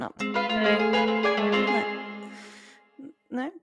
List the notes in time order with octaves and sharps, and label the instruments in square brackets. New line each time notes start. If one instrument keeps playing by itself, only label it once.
[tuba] G#3 [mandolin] C4
[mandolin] F4 B4 F5
[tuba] A3 [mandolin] F4
[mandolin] G#4 C5 F5
G#4
B4 F5 G#5
C4
G#4 D5 G#5
[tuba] G#3 [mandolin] A3
[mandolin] C4 F4
G#4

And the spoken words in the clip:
något? Nej. Nej. Nej,